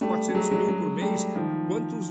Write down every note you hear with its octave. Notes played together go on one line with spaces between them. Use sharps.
G3 A3
A3
F#3 G#3
F#3 G#3
F#3 G#3
G3 A3
D#3 F3